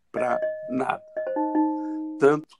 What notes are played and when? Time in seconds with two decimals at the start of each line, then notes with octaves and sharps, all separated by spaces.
0.17 D#5
0.30 D#5
0.42 D#5
1.17 D#5
1.27 C5
1.36 D#4
1.55 D#4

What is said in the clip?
para nada tanto